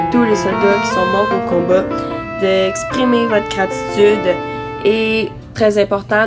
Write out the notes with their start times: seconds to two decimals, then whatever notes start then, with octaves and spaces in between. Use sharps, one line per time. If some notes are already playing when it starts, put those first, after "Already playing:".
Already playing: E3 F3
0.11 E3 E4
0.31 F3
0.51 A3 A#4
0.61 A#3
0.70 A3
0.91 C5
1.31 A#3
1.51 C4
1.71 D4
1.91 E4
2.11 E4 E5
2.90 D4 C5
3.31 A4
3.71 C4
3.89 F4
4.00 E4
4.10 D4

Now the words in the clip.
tous les soldats qui sont morts au combat, d'exprimer votre gratitude et très important